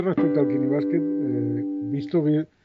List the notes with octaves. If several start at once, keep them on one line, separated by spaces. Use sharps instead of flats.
D4 G4 B4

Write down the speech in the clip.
respecto al Kini Basket, eh, visto, vi-